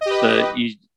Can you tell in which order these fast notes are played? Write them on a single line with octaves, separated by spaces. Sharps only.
D#5 G4 B4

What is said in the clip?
the, you,